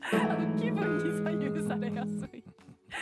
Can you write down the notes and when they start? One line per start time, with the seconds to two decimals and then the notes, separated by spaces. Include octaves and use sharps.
0.13 G#2 E3 F#3 A3
0.82 G#3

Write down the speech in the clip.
あの気分に左右されやすい。